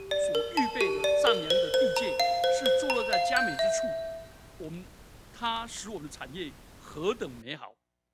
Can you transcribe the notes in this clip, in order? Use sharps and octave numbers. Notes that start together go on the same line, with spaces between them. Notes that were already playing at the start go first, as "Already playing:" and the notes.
Already playing: G4
D5
A#4
A5
G4
D5
A#4
C5
C5
A#5
F5
C5
C5
A#5
F5
G6
E5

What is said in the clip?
所预备的丈量的地界，是坐落在佳美之处。我们它使我们的产业何等美好！